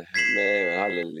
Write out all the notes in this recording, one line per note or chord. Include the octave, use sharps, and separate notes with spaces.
G#6 B6 C7 E7 F#7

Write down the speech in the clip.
vi er jo en hel